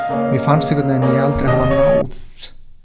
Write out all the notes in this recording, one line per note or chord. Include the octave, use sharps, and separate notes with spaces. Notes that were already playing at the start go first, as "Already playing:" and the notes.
Already playing: C#2 D#5 F5
C#3 A#3 C#4
C#2
C#3 A#3 C#4
D#2 D#5
C#5